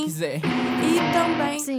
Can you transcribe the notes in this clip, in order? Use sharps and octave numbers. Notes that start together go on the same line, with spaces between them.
B3 C4 F4 G#4
B3 E4 C5 D5 F5 A#5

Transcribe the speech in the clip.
você quiser. Tipo E assim. também, Sim.